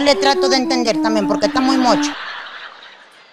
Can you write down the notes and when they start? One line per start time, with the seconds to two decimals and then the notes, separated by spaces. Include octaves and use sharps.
0.13 G4
0.33 F#4
0.55 D#4
0.62 E4
0.84 D4
0.91 D#4
1.21 D4
1.42 D4
1.52 D4
1.63 D#4
1.85 D4